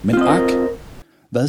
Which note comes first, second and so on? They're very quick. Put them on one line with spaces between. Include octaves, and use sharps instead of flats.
F4 C4 D#5 C5 A#4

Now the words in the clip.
Men ak, hvad